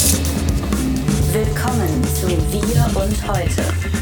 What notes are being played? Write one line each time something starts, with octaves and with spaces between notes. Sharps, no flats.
E2 G#2 C#3 C#4
D2 C4
D3